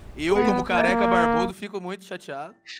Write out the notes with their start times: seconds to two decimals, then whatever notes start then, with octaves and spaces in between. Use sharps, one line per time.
0.35 B3
0.70 A#3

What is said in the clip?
Eu, Pois como é. careca barbudo, fico muito chateado.